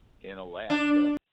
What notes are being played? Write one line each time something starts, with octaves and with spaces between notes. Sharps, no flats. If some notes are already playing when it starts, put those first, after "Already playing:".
D4